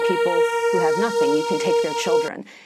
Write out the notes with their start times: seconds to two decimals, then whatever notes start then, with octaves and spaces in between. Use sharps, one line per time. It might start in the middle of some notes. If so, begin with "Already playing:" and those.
Already playing: A#4
0.44 A#4
1.16 A#4